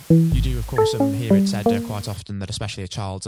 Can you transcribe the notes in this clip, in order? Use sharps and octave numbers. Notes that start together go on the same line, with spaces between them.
E3
G#1
A4
C#4
G3
A#3